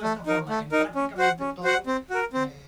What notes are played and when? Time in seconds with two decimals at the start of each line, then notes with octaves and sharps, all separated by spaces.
0.03 A3
0.26 D#4 A#4
0.49 A3
0.72 D#4 A#4
0.95 C#4
1.18 F#4 C5 F#5
1.40 C#4
1.64 F#4 C5 F#5
1.87 C4
2.10 F#4 A#4
2.33 C4